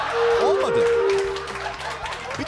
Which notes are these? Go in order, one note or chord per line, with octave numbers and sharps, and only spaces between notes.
A#4
G4
C5
A#4
A#4
G4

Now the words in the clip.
Olmadı. Bir